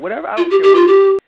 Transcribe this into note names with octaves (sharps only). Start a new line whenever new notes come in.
F4
G4
G4
F4
G4